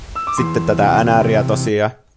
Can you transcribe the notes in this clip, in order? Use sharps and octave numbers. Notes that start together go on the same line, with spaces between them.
E6
D6
E2 C6
C3
C3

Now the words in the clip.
Sitten tätä NRiä tosiaan.